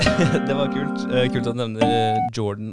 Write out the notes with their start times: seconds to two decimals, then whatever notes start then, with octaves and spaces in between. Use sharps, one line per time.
0.06 G3 A#3 C4 D#5
1.82 D4 F#5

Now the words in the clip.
det. det var kult. Uh, kult at du nevner eh, Jordan